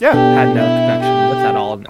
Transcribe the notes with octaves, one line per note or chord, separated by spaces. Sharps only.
B2 B3 D4 G4 A4
E4
G4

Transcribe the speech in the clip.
Yeah. had no connection with at all in